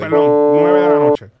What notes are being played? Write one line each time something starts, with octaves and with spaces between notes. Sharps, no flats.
D3